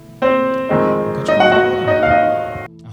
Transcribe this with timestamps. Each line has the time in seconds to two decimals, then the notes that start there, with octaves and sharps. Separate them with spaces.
0.22 C4 C5
0.69 F2 D#3 G#3 C4 D#4
1.28 D#4 D#5
1.40 F#4 F#5
1.52 F#4 F#5
1.87 D#4 D#5
2.03 F5
2.11 D#4 D#5